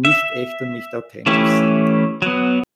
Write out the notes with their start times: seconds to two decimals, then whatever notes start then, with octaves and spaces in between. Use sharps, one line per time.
0.05 E5
1.26 E3 A3 C#4 E4 G4
2.22 F#3 B3